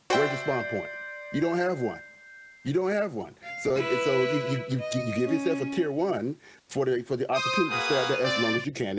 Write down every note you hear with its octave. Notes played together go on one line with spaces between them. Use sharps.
F#4 C5 D5 E5 G5 C6 G6 C7
F5
E4 B4
D#5
C#4
C5 D#6
A#3 F#4 G#4 B4 F5 D#6
C4 D5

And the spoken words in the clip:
Where's your spawn point? You don't have one. You don't have one. So, so you, you you give yourself a tier one for the for the opportunity to stay out there as long as you can.